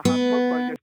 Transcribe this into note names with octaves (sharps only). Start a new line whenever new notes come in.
B3